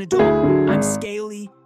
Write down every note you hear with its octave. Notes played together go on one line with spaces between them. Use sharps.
F#4
D2 E4 G#4
D3 F#3
G#1